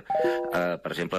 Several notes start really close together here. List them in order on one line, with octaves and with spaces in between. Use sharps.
G5 D#5 B4 F4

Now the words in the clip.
eh, per exemple,